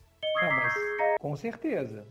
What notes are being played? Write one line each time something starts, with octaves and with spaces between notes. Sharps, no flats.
D#5 C#7 G7
C#6 D#6 E6 G#6 A#6 C7
A#5 D6 E6 B6 C7
C#6 G6 G#6 C7
G#4
D#5 F5 A#5 A#6 C#7